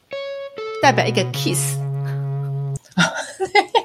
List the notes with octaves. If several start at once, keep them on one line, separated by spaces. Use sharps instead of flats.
C#5
A4
B2
C#3